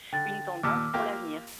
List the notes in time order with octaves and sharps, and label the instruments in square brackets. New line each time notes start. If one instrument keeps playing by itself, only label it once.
[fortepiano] D3 [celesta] G5 A6
[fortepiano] D#2 A#2 A5 [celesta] D6 E6 F6
[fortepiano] A#3 F4 G4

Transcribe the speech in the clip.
une tendance pour l'avenir.